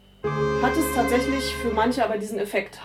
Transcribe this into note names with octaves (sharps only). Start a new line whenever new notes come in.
D2 C#3 G#4 C5 D6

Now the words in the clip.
hat es tatsächlich für manche aber diesen Effekt.